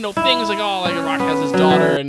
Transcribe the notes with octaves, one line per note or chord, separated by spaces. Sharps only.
E4
C#4
B3
F#3
E3